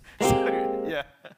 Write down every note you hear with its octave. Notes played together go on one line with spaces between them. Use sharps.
G#3 A#3 C4 G4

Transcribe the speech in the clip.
So yeah.